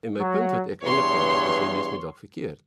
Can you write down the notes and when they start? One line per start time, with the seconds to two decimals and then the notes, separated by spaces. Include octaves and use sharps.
0.18 F#3
0.83 E2 G2 C#5 C6